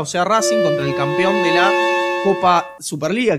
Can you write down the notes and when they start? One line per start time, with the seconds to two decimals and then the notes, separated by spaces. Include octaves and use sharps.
0.39 F4 D5
0.90 C#5 A5